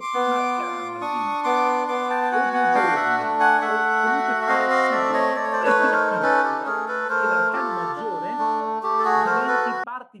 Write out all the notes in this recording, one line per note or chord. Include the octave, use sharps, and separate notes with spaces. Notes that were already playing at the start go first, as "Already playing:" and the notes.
Already playing: C6 D6
B3
F4
D4 C#6 D#6
B3 C6 D6
B3 C6 D6
G5 A5
G5
F#4 F#5 G#5
F#5 G#5
D4 F5 G5
E5 F#5
A3
F#5 G#5
A3 E5 F#5
F#4
E5
C4 D#5 F5
D#5 F5
A3 D5 E5
C#5 D#5
A3 D5
C#5
C5 D5
B4 C#5
D#4
A#4 C5
A#4
C#4 A4 B4
G4 A4
A3 G#4 A#4
A4 B4
A3 A#4 C5
F4 G4 A4
D4
A3
A3 G4
A4
F#4 G#4
F#4 A#4 C5
A4 B4